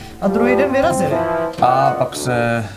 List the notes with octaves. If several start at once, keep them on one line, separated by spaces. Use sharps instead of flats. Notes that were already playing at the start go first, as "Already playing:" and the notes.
F3 G3
C4
E3 F3 E4
E2 A#2 F4 D5 D#5 F#5
D2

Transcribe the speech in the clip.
a druhý den vyrazili. A pak se